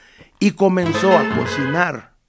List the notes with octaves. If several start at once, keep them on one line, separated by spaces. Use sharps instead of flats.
G#2 E4
A3 A4 C5 D#6
G#4 A#5 C6
F#2 A#2 C6
G#4 B4 C5
B4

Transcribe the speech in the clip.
y comenzó a cocinar